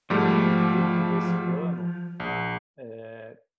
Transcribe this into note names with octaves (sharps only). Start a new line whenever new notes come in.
G#2 F3 G3 A3
A#1